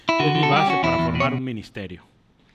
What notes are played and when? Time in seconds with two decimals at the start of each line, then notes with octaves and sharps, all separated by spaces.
0.09 E4
0.20 D3 F#4
0.35 D3
0.43 A4
0.52 G3 G4
0.67 C#4 F#4
0.83 E2 E4
0.99 E2
1.15 B2
1.20 C#5